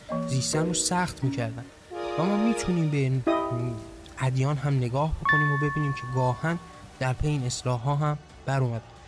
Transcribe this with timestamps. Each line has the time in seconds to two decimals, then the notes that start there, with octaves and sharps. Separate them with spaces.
0.09 E3 A#3 D#5
0.53 D#4 F#4 A#4 B4 D#5
1.22 C#4
1.91 F4 G#4 A#4 D5 D#6
3.27 E4 G4 D#5 D#6
5.25 C#6 A6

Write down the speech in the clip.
زیستن رو سخت می‌کردن. و ما می‌تونیم به ادیان هم نگاه بکنیم و ببینیم که گاهن در پی این اصلاح ها هم بر اومد.